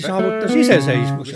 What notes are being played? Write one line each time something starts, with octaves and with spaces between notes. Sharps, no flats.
A3
B3
C#3
C#3